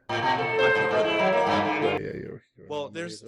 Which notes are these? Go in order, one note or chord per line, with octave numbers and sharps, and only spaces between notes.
A2
B2
A4
C5
G#2
G#3
E4
F#3
A#3
G2
D3
F4